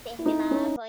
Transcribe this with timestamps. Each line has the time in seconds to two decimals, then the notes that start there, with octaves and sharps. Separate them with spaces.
0.19 E4
0.26 D#4
0.51 C#4